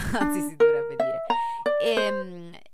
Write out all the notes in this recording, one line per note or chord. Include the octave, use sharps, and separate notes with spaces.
D4
A#4
E5
A#5
D5
C5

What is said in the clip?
anzi si dovrebbe dire. E, ehm,